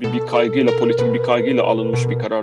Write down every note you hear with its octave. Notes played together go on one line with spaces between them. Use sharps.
B2 A4
A4
A#4
B2 B4
B2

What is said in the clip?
bir, bir kaygıyla, politik bir kaygıyla alınmış bir karar